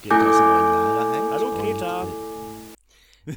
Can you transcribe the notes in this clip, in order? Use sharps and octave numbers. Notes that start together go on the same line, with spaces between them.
A3 E4 A4 G#5 D6 G6